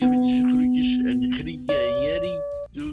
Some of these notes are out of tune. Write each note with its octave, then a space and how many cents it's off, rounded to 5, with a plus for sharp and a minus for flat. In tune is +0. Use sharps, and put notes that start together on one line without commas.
B3 +25
D5 -40